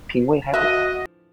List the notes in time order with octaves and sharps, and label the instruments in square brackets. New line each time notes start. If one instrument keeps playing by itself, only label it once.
[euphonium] F#4 [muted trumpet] D#5 [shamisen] E5 [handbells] F#6